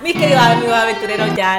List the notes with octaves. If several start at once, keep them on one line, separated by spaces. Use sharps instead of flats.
C#3 E3 A3 F#4
G4
E3 B3